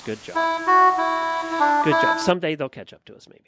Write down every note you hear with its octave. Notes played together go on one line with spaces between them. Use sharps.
E4
F#4
E4
E4
D4
E4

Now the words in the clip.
Good job. Good job. Someday they'll catch up to us, maybe.